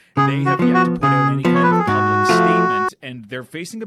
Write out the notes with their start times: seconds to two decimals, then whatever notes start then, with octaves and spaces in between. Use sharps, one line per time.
0.17 C#3 G#4
0.46 F#4
0.59 F3 B3
0.74 F#4
1.02 C#3 G#4
1.45 F3 B3
1.55 C#5
1.63 B4
1.71 A4
1.79 G#4
1.87 G#2 F#4
2.29 F3 A3 F4